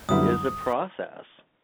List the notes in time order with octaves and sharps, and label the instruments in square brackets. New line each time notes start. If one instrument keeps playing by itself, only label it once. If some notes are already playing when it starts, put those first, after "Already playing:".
[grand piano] F#2 D3 G3 B3 E4 [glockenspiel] D#6